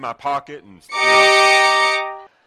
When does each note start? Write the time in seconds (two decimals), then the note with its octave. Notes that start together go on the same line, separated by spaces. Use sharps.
0.94 G4 D#5 A#5 D6 C#7